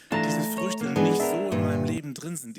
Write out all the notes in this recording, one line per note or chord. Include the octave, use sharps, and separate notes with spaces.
E3 A3 D4 F4 A5 A#5 A#6
C#5
F#3 A#3
E3 G#3 B3 D4
D4 A#4 E5
G2 A#2